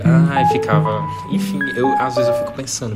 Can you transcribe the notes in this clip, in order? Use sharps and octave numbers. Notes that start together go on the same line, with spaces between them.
E3
G#5
A4
D#3
B5
G3
G#6
G#5
D5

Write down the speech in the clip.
ai ficava enfim eu às vezes eu fico pensando